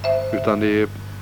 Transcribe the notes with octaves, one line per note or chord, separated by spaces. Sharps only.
C5 E5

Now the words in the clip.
Utan det är